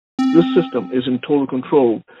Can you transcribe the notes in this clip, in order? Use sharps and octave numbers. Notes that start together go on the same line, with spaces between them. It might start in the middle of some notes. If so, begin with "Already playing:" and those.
C4